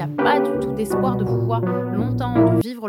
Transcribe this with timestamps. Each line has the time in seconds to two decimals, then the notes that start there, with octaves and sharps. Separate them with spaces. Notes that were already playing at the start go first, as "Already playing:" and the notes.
Already playing: D3
0.18 A#3 C#4 G4 B4
0.54 C#2
0.90 B2 G3 B3 F#4
1.26 A#2
1.63 F#3 B3
1.99 A#1
2.35 A#2 A#3 E4